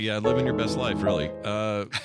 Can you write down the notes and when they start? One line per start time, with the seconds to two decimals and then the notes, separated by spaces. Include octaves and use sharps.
0.24 E2 A4 C#5
0.46 D#3 G#3
0.66 E2
0.87 D#3 G#3
1.06 C5 D#5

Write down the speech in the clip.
Yeah, living your best life, really. Uh,